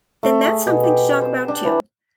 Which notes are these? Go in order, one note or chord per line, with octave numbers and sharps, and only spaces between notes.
A3
G#4
B2
G4
C5
D4
E3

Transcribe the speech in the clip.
then that's something to talk about too.